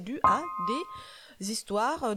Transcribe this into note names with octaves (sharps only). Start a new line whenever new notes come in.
C6 D#6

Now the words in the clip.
dû à des histoires